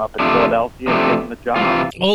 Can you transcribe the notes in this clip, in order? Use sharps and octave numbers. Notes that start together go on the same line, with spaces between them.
C3 F3 A3 D4
C3 F3 A3 D4
C3 E3 G3 B3 F4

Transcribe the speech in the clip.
up in Philadelphia and give him the job. Well,